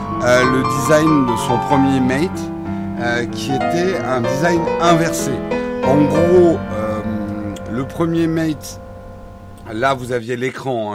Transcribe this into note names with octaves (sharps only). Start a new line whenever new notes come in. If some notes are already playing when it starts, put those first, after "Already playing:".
Already playing: G1 G#2 B5 C#6
E3
C#6
D3 C6 D6
C6 D6
A#3
C6 D6
F#3 C6 D6
A5 B5
C#3
G5 A5
F#2 G5 A5
G3
E3
G2
E3
A2
F#5
B3 D#5 F5
A#2
F#3 C5 D5
A#4
A#1
B4
E3 D5 E5
G#3
B3 B4
G2 A#4 C5
F#1 C5 D5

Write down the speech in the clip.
euh, le design de son premier Mate, euh, qui était un design inversé. En gros, euh, le premier Mate Là, vous aviez l'écran.